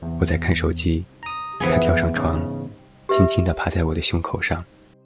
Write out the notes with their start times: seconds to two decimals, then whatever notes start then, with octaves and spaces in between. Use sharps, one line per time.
0.02 E2
1.23 A#5 D#6
1.60 F2 E3 B3 G#4
2.16 G#2 C#3
3.09 G4 B4 E5